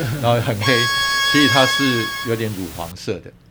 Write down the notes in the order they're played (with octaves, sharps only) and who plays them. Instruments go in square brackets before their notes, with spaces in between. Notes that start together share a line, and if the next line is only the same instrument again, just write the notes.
[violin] C#6 G#6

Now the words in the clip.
然后很黑。其实它是有点乳黄色的，